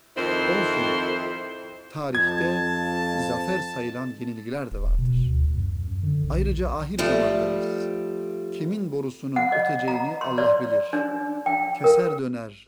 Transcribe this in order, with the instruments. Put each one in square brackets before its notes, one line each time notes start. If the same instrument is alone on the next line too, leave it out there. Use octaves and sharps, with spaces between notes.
[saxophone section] F2 D#3 C4 E4 C5
[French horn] F2 [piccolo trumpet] A5 [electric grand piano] G#6
[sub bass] D#1
B2
D2
F#2
D3
B1
[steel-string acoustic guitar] F3 G3 A3
[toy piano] F#5
D#5
A#5
C6
D5
D4
G5
A#4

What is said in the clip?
Olsun tarihte zafer sayılan yenilgiler de vardır. Ayrıca ahir zamandayız. Kimin borusunun öteceğini Allah bilir. Keser döner,